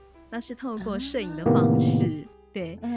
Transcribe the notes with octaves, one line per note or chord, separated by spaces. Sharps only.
A2 C3 D#3 A#3 B3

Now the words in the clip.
那是透过摄影的方式，对。